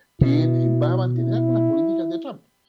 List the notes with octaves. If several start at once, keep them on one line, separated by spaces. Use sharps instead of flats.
B2 E4
E4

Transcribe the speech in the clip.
que va a mantener algunas políticas de Trump.